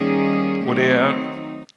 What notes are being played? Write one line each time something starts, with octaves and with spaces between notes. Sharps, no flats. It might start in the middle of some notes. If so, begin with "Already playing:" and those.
Already playing: D#3 G3 A#3 C#4 G#4
D#3 F#3 A3 C4 G4
D#4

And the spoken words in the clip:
Och det är,